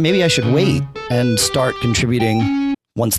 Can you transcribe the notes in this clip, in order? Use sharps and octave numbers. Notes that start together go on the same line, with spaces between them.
B4
C#3
A4
B4
G4
G5
C#4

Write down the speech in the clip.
maybe I should wait and start contributing once